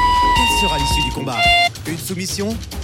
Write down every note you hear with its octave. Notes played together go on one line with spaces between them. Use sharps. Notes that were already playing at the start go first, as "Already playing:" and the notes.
Already playing: B5
A#5
F5